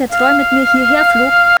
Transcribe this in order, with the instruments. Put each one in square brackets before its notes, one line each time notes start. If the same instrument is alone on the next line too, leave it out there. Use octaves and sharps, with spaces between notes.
[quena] F5